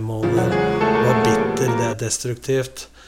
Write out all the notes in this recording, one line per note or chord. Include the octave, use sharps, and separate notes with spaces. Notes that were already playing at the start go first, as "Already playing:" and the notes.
E2 C#3 F3 F4
F#3 F#4
G#3 G#4
A3 A4
A#3 A#4
A3 A4
A#2 G3 B3
A#3 A#4